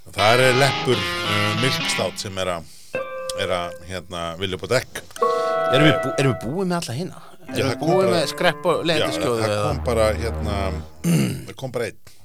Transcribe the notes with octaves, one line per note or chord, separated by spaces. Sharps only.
E4
D#2 G#4
F3
E3
E3
G3 C#4
C5 D6
A#4 B4 E5 F#5 C#6
C3
D5
D3
D#4
D#2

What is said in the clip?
Það er leppur uh, milkstát sem er að er að hérna vilja upp á dekk Erum við, bú, erum við búið með alla? Já, Erum það við búið bara- með skrepp og Já, legendaskjóðu það kom bara hérna það kom bara einn.